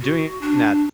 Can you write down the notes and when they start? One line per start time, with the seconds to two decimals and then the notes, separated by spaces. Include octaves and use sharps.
0.01 F#4
0.41 D4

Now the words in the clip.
doing that